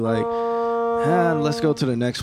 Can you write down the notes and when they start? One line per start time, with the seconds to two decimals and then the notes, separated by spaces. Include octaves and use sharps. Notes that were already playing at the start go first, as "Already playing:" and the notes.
0.05 A#3